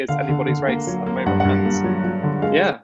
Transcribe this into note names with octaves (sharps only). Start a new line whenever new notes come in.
D3 F5
D3
D3
A#3
F#3
A#3
G2 F#5
F#5
G2
A#3
F#3
F#3
D3
G#3 F5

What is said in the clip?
is anybody's race at the moment. And yeah,